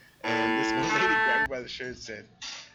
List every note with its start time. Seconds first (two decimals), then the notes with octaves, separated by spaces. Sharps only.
0.24 A2
0.89 A3